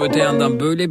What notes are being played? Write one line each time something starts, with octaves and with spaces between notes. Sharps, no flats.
C5
D4
C#5
A#3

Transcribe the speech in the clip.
öte yandan. Böyle